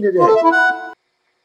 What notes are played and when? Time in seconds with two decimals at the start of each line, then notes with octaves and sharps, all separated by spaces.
0.19 F4
0.27 A4
0.36 E5
0.44 E4
0.52 F#5